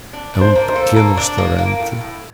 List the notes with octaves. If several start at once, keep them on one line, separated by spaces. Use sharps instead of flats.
D4
D4
C5
A#3
C5
A4
A#3
D4
A#3
A#3
A2
A2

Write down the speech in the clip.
a um pequeno restaurante